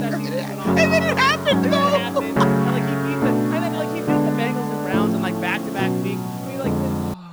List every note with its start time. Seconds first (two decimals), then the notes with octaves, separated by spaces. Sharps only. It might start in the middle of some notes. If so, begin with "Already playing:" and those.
Already playing: C#3 G#3 D4
0.65 F#2 C#3 F#3 A3
1.51 G#2 F#3 C#4
2.36 C#3 F#3 A3 C#4
3.22 B2 A3 D4
4.08 D3 G#3 B3 D4
4.93 A2 F3 A3 C#4
5.79 B2 F#3 C#4
6.64 F2 D3 G#3